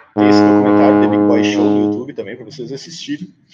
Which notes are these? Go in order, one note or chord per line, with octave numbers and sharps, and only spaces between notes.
G#2
G#2
G#2
G#2